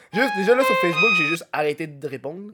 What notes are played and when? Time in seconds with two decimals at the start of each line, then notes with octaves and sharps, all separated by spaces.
0.13 G#5
0.59 C5
0.94 D#6